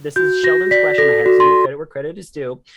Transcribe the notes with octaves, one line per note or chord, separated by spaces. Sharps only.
F#4 G6
F#4 A#6
D5 B6
A4 A#6
F#4
C6